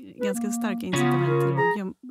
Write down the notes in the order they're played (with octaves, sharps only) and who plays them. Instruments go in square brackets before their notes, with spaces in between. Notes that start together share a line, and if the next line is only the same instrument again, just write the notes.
[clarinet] B4
A#3
[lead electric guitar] C#3 C#4 [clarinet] B3 [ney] F4
[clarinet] A#4
[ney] G#4 [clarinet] A#5